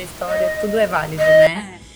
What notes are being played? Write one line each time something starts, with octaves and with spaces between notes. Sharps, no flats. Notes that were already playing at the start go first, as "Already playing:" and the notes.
D#5
D#5